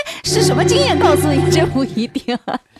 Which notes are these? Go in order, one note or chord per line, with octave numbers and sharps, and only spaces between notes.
F#2 D3 F4 F#4 G5 B6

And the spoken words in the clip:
是什么经验告诉你这不一定？